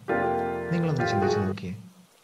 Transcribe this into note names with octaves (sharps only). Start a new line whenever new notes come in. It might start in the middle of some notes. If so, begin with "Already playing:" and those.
F2 C3 F3 A#3 D4 F4 G4
F4 G4
F#4 G#4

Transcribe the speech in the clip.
നിങ്ങളൊന്ന് ചിന്തിച്ചു നോക്കിയേ.